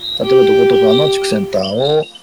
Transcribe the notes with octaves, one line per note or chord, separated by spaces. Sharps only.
G4